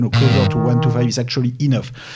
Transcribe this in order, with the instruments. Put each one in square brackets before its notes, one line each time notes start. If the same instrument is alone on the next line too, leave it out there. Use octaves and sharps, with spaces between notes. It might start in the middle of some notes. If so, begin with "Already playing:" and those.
[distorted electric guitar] A#2 [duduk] D#3
[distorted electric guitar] G2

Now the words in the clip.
know, closer to 1 to 5 is actually enough.